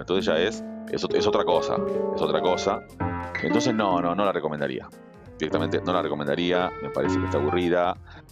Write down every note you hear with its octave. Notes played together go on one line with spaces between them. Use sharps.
A3
G#4
C#5
G3
A4
F5
F2
B6
D4
E4
C#3
G2
A4
F#2
G5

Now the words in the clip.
Entonces ya es, es, es otra cosa, es otra cosa. Entonces no, no, no la recomendaría. Directamente no la recomendaría, me parece que está aburrida.